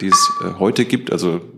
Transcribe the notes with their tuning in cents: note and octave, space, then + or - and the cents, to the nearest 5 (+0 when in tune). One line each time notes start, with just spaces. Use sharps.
D6 -30